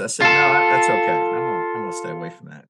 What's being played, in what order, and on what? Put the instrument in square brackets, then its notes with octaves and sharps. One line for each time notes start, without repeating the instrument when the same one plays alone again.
[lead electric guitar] F4 A4